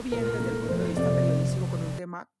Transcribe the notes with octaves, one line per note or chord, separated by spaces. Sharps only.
A#2 A#4
A3
F2 C5
C3 D5